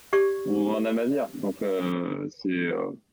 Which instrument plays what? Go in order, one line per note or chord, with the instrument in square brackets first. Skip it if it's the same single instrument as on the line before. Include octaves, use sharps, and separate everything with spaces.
[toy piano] G4 D5 C#6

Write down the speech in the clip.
ou en amazir. Donc, euh, euh,